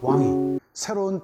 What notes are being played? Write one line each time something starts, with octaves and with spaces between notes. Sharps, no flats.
C#3 F#4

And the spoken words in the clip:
왕이, 새로운